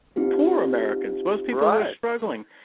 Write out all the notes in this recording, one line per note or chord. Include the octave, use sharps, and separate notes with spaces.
C4 D#4 F4 G4